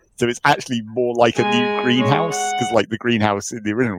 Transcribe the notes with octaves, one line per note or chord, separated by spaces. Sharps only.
G#3 G#5
G#3 C#5
F#5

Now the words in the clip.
so it's actually more like a new greenhouse because like the greenhouse in the original